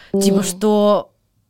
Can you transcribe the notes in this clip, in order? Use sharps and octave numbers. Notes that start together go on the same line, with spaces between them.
G3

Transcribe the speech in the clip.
Типа, Да. что